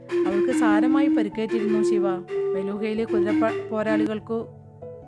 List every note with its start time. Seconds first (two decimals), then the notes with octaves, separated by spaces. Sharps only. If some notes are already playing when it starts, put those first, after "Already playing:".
0.11 F4
0.24 D#4
0.30 F4
0.51 D#4
1.50 F4
1.58 G4
1.67 F4
2.29 G4
3.08 F4
3.28 D#4
3.48 G4
3.87 D#4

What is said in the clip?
അവൾക്ക് സാരമായി പരിക്കേറ്റിരുന്നു ശിവ. മെലൂഹയിലെ കുതിര പോരാളികൾക്കു